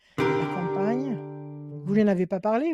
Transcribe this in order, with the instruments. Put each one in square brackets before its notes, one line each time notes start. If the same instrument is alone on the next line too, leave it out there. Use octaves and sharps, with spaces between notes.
[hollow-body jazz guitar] D3 G4 A#4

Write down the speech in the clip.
La campagne. Vous lui en avez pas parlé?